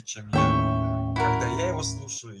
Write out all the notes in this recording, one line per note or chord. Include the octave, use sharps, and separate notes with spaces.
D#2 A2 C#4 E5 G5 C#6
E4 F#4 A#4